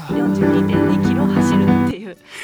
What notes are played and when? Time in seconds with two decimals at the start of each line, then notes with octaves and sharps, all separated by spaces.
0.09 E3 G3 D4
0.25 G2
0.41 E3 G3 D4
0.56 G2
0.73 E3 G3 D4
0.89 G2
1.04 E3 B3
1.20 G2
1.36 E3 B3
1.52 G2
1.67 E3 B3